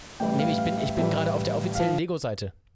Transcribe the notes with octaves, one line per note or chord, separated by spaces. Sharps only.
A1 A2 E3 G3 G5
F5
F5
E5
A1 A2 E3 G3 E5
F3 F5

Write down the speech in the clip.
Nee, ich bin, ich bin gerade auf der offiziellen Lego-Seite.